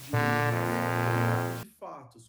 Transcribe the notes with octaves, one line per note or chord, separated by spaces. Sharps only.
A#2 D3
F2